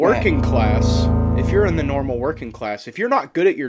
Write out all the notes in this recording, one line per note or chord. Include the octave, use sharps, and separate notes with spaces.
A1 E2